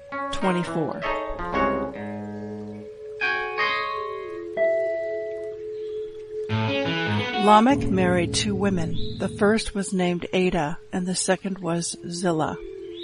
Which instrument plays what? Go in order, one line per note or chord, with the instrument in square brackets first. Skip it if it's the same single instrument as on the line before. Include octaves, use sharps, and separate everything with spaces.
[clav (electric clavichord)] C#4
D#4 A#4 C5
E3
D#4 G#4 A4 C#5 D#5 E5
F3
C2 C#3 G#3 F#4 C#5
[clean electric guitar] G#2
F#4 G5 G#5
C#5 D#5 C6
E5
[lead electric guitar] A2
C#4
E3
G#2
B3
F#4
[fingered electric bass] G#1 D#2 A#2 C#4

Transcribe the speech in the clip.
24. Lamech married two women. The first was named Ada and the second was Zillah.